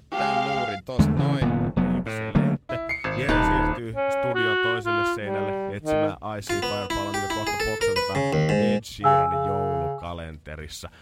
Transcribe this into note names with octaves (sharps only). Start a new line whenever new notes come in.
G#3 G4 F5
E2 D3 G#3 A3
A2 C#3 E3
F#1 A#2 D#3 B3
F1 F#3 B3
A2
D3 F#3 A3 A#3
E4
C7 C#7
G#1
D#1 D#4 B4 A5
C#4
F#4
F4
G3
D#3
F4
B3
E4
G4
E4
G#4
A4
A#4
B4
C#3
D#2
G#2
C#3 G#5 E6
C#3